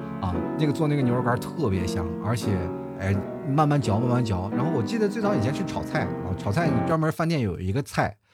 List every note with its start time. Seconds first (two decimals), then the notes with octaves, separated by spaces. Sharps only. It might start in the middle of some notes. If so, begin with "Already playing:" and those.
Already playing: D2 C#3 F3 A3
0.32 C#3 F#3 B3 E4
1.01 G2 D3 F#3 B3 D4
1.71 A2 F3 A#3
2.41 D#2 C#3 F#3
3.12 C2 B2 G#3
3.81 A2 F#3 A#3
4.52 G#2 D#3 G3 B3
5.21 D2 C3 D#3 G#3
5.92 E2 C3 F3 A#3
6.61 F2 C3 E3 G#3 C#4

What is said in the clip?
啊，那个做那个牛肉干特别香，而且哎慢慢嚼慢慢嚼。然后我记得最早以前是炒菜啊，炒菜你专门饭店有一个菜。